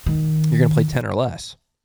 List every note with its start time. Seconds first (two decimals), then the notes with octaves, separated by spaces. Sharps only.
0.06 D#3